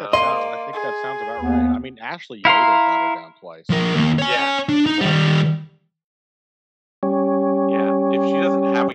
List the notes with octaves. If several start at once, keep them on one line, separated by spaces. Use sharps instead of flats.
A#3 D5 D#5 C6
G#4
D#2 B3
E4 F5 A#5 C6
F3 A#4
D#2 A#3
C#5 G#5
D4
D#4
D#3 G3
G3 C#4